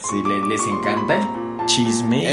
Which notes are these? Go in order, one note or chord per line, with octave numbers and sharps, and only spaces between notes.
C6
A#2 C#6
D6
G3
D6
A#2 C#6
C6
A#2 C6
B5
C4 A#5
A#2
A#2 A5
A#2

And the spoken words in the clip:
Sí, le- les encanta el chisme.